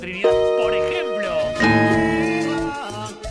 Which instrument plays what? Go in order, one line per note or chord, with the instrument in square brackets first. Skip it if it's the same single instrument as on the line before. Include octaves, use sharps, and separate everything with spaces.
[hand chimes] F#4 A#4 [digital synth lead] D#5
[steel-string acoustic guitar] D#2 A2 G#5 [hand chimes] A#6